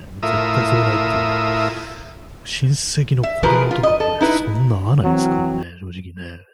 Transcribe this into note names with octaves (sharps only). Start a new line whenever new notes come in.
A2 E4 F4 A#4 E5 D#6
E5
E3 F3 G#4 A#4 B4
F4
D#5
A4
D#4 E4 B4
E3 F#3 C4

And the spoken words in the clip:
もう絶対それないっていうね。親戚の子供とかもね、そんな合わないですからね、正直ね。